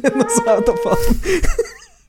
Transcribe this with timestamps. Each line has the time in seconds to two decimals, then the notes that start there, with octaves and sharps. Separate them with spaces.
0.10 G#4
0.27 A#4
0.43 A#4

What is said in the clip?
noe sånt.